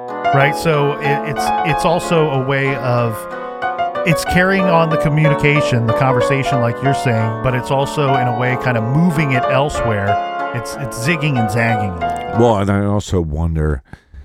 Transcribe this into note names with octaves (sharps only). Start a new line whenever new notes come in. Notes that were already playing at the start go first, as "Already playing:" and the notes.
Already playing: B2
G#3 D4
F5
F#5
A2 G#5
F3 A3
A2 G#5
F3 A3 F#5
G#5
F#5
F3 G#5
G#3 C#4 F4
F3
G#3 C#4 F4
F3
B3 F#4
F3 F#5
F5
B3 F#4 D5
C#5
D3 F#5
F#3 A3 D5
D3 D5
F#3 A3 C#5
B2 D5
G#3 D4 D5
B4
B2 C#5
F5
G#3 D4 D5
F#3 F5
A3 D4
F#3
A3 D4
F5
C#3 F#5
F3 A3
C#3
F3 A3
F5
G#3 D5
C#4 F4 A4 D5
G#3 F5
C#4 F4 A4
A2
F3 B3
A2 F#5
F3 B3 F#5
B2 F5
F#3 C#4 F4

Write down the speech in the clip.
right? So it, it's it's also a way of it's carrying on the communication, the conversation, like you're saying, but it's also in a way kind of moving it elsewhere. It's it's zigging and zagging a little bit. Well, and I also wonder